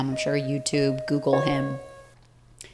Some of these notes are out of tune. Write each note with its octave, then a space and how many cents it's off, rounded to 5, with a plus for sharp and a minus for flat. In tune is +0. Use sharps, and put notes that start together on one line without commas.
D#5 +5
D#5 +0
C#5 -25